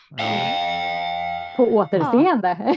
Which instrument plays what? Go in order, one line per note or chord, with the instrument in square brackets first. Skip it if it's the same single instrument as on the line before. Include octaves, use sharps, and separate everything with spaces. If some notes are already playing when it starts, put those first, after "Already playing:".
[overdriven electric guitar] F5 G5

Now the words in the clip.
Ja. Mm. På återseende ja.